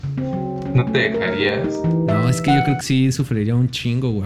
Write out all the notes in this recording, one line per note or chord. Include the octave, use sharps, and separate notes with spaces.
C#3
C4
F#3
C#4
A3
A#4
G4
D#4
E3
E5
F#5